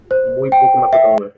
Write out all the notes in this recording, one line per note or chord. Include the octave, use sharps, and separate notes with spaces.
C5
G5
E5